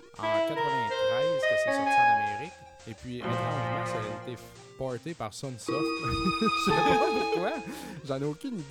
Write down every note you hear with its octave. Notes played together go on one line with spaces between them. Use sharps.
E4
A#4
C5
D#5
C#4
G#5
A#2 F3
E4 D#6
A4 G#5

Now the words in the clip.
en 93 que c'est sorti en Amérique. Et puis, étrangement, ça a été porté par Sunsoft. Je sais pas pourquoi. J'en ai aucune idée.